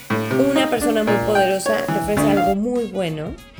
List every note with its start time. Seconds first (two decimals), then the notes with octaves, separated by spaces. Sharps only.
0.10 A2
0.31 C3
0.56 D#4
0.81 D4
1.07 A#2
1.35 G5
1.66 C#5
1.88 E3
2.17 D2
2.37 F5